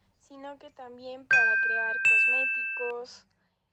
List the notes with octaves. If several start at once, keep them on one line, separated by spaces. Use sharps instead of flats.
G6 D#7
E7